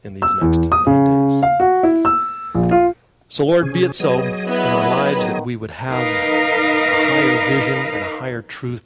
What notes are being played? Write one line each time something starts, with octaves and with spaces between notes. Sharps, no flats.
E6
E2
D#6
C#3
F5
F#4
E4
E6
A#1
F4
C3 C#4 G#4
F#3 B3 G#4 D#5
B3 E4 B4
D#3
D#4 A#4 B4 D#5 F5